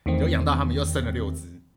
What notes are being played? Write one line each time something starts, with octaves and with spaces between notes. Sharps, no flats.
E2 D#3 A3 C4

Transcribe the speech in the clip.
就养到他们又生了六只。